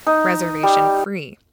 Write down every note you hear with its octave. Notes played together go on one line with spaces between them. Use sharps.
D#4
G3